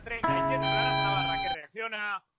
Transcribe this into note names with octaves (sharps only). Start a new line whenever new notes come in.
C#3 E4
G5